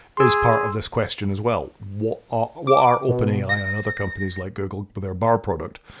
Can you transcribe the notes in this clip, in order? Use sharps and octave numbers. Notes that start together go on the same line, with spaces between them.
G#4 C6 E6
D6
B2
A#6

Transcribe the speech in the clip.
is part of this question as well. What are, what are OpenAI and other companies like Google with their Bard product